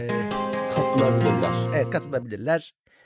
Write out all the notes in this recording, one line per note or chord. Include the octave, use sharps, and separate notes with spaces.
G#3
C4 G4
G#3
C4 G4
A#2
F3 A#3
A#2